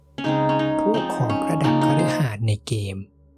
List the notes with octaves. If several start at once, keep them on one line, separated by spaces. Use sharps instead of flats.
C#4
C#3 G#3 C4 D#4
C#4
D#4
F3 G#3 C4 D#4
C#4
C#3 F3 A#3 D#4
D#4
C5